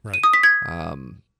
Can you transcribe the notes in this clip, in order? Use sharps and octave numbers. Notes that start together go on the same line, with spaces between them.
D#7
D#6
B6
G#6